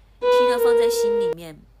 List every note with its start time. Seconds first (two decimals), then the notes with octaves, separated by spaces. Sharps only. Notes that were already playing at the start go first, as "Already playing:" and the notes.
0.23 B4
0.59 A#4
0.96 A#4